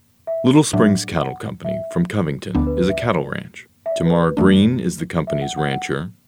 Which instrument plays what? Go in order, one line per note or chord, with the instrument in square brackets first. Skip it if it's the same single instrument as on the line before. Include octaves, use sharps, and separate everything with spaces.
[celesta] E5
[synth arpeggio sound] A2 F#3 D4 [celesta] E5
[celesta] F#5
E5
[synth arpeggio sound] D2 D3 B3 D4 [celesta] D5
[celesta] B4
B4
E5
D5
E5
D5
B4
B4
[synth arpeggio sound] F#2 E3 A3 D4 [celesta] D5
[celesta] E5
F#5
F#5
F#5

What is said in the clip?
Little Springs Cattle Company from Covington is a cattle ranch. Tamara Green is the company's rancher.